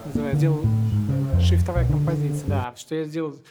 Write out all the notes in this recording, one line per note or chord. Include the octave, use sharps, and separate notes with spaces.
A#3
D3
A2
G#2
C#3
F2
B1
D3
D3
G2